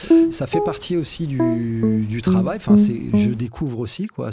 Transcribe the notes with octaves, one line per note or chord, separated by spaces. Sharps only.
E4
G#4
E4
A3
F#3
G#3
G#3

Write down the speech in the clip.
ça fait partie aussi du, du travail. Enfin, c'est, je découvre aussi, quoi.